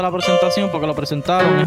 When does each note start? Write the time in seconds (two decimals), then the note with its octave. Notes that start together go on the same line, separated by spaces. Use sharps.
0.21 C5 D5 F5
1.39 F#3 G#3 F#4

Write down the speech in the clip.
la presentación porque lo presentaron, es